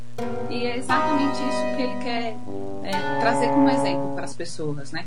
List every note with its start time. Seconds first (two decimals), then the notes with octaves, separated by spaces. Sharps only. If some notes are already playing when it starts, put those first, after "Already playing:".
0.18 G2 A#3 B3
0.89 G3 C4 F4 F#4 D#5 A#5 B5 D#6
2.45 G2
2.93 C#3 D4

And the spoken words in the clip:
E é exatamente isso que ele quer é, trazer como exemplo para as pessoas, né?